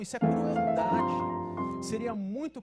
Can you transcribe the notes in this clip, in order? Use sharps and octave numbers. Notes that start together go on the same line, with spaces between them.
E2 E3 A3 C4 E4 F5
F5
E5
A#5
G2 F3 C4 F4 A#5
C6
A#5
C6
A#5
F2 C3 G3 C6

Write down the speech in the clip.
isso é crueldade. Seria muito